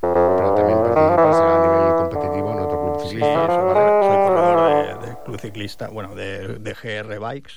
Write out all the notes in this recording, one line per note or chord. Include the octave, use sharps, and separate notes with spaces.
F2
F2
F#2
G2
G#2
A2
A#2
D#3
F3
E3
D#3
E3
D3
D3
E3
F3
F#3
G#3
G3
F#3
E3
F3
E3
D3